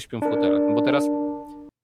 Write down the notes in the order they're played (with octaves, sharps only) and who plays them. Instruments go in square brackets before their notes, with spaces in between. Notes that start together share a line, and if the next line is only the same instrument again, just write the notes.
[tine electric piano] D4 A#4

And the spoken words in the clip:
śpią w hotelach. No bo teraz